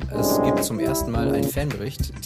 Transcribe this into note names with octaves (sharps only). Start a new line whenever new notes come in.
F#2 A2 G3 G#3 C4 D4
G3 E4
G#1 A#2 C#3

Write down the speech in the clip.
Es gibt zum ersten Mal einen Fanbericht.